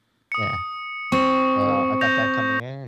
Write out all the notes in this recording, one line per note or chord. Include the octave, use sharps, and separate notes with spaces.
D#6 C#7
C4 C#6 C#7
G6 A#6 F7